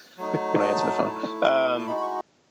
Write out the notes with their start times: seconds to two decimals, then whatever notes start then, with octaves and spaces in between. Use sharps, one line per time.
0.18 F#3 A3 D#4
0.60 A5
1.02 A3 E4
1.79 A5
1.87 G#3 D#4 F#4 B5
1.97 B5
2.01 C#6